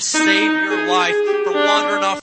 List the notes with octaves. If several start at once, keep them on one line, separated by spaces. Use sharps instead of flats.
D#4
D#4
G#4
G#4
G4
D4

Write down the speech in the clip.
save your life from wandering off